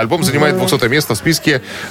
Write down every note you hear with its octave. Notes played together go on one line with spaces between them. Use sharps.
F#3
B2
A#2
F#3